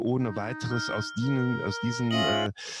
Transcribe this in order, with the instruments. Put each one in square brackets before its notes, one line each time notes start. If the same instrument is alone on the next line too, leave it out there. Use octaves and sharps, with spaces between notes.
[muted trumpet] D#4
[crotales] F6
[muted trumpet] A#4
[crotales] F6
[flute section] C#4 F4 E5 [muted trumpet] D#5 [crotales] F#7